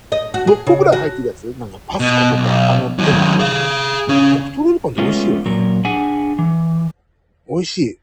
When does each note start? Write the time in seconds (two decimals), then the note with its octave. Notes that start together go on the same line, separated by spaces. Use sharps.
0.12 D#5
0.34 F#4
0.47 G#4
0.67 C#3
0.92 F#4
2.00 B2
2.32 B1
2.99 D#3 F#3
3.40 G#4 F5
4.08 C#3 C#4
4.98 G#3 A3 B3 C#4 F4
5.46 A#2 F#3 A#4
5.85 D4 G#4 F#5 G#5
6.39 E3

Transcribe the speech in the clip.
6個ぐらい入ってるやつ？なんかパスコとか、あの手の。黒糖ロールパンって美味しいよね。美味しい。